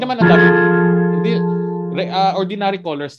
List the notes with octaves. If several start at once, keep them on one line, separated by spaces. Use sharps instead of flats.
F3 F4 G#4 A4